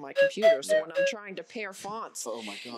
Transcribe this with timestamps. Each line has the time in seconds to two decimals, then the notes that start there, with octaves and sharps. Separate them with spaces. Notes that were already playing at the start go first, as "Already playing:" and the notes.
0.16 C#5
0.43 E5
0.69 D#5
0.95 C#5